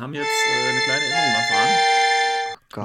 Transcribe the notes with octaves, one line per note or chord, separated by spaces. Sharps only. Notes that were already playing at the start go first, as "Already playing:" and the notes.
A4 A6 C7
F5 G#5
A#4 G5